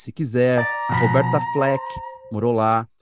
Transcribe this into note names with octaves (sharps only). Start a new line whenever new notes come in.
D5 A#5
B2 F3 B5
C5